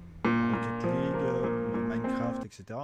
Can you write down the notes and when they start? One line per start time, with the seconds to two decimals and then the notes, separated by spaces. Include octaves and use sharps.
0.25 A#2
0.54 A#2
0.84 F3
1.14 A#3
1.44 A#2
1.74 A#2
2.04 C4